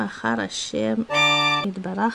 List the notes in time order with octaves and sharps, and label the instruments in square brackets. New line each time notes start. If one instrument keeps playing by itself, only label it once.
[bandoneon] D3 D5 A5 [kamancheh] A#5 D6